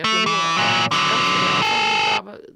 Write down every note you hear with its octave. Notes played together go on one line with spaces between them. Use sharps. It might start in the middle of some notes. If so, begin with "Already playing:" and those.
A3
E3
A#2 F#3
D3 F#3
G#4 A4